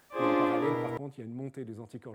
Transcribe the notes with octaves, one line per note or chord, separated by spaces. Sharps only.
C#4 D4 F4 G#4 C5 D5
B2 E4 A#4